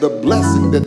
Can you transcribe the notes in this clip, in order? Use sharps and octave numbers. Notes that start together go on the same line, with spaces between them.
D#4 C#5
F#2 D#3 F#3 C#4 F#5 C#6
F3 G#3 E4 B5 F#6 A6
D3 B4 C#6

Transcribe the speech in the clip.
the blessing that